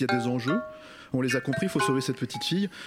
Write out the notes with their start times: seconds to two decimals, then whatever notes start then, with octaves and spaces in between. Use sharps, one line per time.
0.09 G4 D5 G5 F6 G6
0.48 D#5 C#6 F6
1.28 F6 G6 A6 C#7 D#7 F7
1.53 E5 G6
1.79 G4 G#5 C6 F#6
2.34 G#5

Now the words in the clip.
il y a des enjeux. On les a compris, il faut sauver cette petite fille.